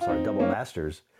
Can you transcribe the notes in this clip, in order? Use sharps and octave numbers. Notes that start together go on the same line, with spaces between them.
F4
C4 D#4
A#3 C#4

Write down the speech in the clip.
sorry, double masters